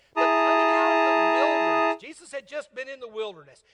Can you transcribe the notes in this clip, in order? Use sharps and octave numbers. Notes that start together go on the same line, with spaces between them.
E4 G#4 A5 A#5 D#6